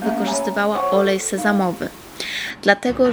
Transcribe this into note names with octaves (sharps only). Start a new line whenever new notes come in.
A3 A#3 C#4 G4 E5 A#5
C#5 E5 G#5 A#5 B5
C5 C#5 F#5 G#5 C#6
A4
D#4 F5